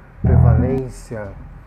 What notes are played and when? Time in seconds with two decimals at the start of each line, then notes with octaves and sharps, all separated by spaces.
0.24 E1 E2 B2 F#3
0.59 B3